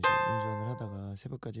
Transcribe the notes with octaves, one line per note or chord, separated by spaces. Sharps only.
C5 A5 D#6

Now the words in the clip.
이제 운전을 하다가 새벽까지